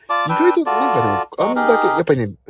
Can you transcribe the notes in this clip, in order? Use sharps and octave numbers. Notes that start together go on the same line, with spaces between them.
F4 D5 A5 D6
D4 B4 G5 E6
F4 F#4 A4 D5
F#3 G#3 C#6
D#4 G4 G#4 A#4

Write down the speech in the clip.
意外となんかね、あんだけ、やっぱりね、